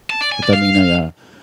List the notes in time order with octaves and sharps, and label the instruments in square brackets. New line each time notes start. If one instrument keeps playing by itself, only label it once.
[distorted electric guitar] A5
D5
G#5
D5
F5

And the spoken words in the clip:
Og der mener jeg,